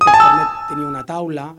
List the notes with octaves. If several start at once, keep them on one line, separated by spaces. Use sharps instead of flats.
D#6
G#5
A5
E6